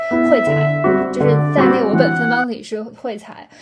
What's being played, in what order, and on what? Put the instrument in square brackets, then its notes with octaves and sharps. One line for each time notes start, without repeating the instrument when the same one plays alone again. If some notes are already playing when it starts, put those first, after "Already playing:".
Already playing: [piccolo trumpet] E5
[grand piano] B3 E4
D3
G3 C4 F#4
[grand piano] D3 [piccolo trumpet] D5
[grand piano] G3 C4 F#4
[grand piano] E3 [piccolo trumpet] F#5